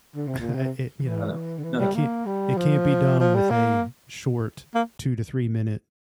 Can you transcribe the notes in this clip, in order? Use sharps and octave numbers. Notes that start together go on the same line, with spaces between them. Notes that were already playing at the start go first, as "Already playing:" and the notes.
D3
C3
A#2
C3
E3
D3
E3
G3
A#3
G3
F3
F3
G3
A#3
A#3